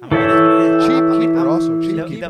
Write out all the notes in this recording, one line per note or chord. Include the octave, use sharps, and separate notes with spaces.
E3 A4 C#5 E5 G5